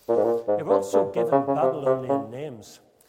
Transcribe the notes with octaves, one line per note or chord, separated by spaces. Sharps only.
A#2
G#2
A#2
G#2
G2
G2
A#2
C#3
C#3
C3
C3
C#3